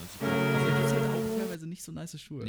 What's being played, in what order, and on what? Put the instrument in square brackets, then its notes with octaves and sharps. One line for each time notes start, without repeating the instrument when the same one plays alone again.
[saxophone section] C#3 [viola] F#3 A#4 [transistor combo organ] A3